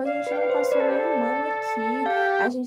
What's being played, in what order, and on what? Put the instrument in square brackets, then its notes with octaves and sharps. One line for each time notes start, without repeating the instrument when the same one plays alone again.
[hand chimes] D5 [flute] F5
[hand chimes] B4
[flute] G5
F5
[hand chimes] C5
[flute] B4 [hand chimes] D5
[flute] A4
G4
A4
[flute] G4 [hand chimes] F5